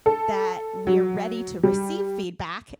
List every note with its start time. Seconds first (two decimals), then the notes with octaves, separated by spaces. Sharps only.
0.06 A4
0.87 F#3
1.63 G3